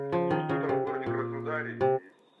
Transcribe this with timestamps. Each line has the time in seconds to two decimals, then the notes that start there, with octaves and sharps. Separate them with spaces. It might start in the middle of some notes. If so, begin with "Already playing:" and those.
Already playing: C#3
0.12 F3
0.31 D#3
0.49 C#3
0.69 C3
0.87 C3
1.06 A#2
1.81 C3